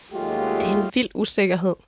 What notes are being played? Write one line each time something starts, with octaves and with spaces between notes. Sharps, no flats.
D#2 F#3 G#3 A3 F4 G4